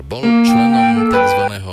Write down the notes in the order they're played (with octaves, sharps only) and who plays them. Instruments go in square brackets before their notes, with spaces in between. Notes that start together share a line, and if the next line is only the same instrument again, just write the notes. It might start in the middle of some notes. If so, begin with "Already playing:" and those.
[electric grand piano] A#3
[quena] G5
G5
A4
[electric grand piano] B4 [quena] G5